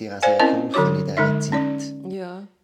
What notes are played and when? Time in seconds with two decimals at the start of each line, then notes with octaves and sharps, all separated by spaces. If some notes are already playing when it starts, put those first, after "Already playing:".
0.23 C5 D5 F5 G#5
0.39 C4 C#4 E4 A#4 D#5 A5
0.74 D3 F#3 D#4 F#4 C#5 D6
1.17 D3 G#3 D#4 E5
1.52 C#4 D#4 D5